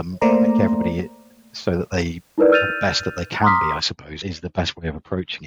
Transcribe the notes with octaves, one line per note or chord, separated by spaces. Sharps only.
A3 A#3 C5 D5 A#5
D#4 E4 A#4 B4 D5
E6 F6 G6 A6 D#7 F7
A#5 C6 D6 D#6 F6 B6